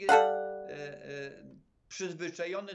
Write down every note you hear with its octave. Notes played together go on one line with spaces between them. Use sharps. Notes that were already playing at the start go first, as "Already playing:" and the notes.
G3 A4 F5 F#5